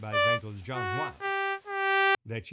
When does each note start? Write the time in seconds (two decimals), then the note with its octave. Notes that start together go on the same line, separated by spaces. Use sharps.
0.13 D5
0.75 F#4
1.22 G4
1.67 G4